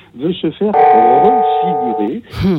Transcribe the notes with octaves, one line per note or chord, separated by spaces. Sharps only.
A4 A#4 D5 F#5 G5 A5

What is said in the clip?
veut se faire refigurer, hmm.